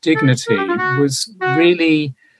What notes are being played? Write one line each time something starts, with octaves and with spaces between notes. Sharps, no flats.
A4
A#4
G4
F4
F#4
F#4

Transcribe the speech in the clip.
dignity was really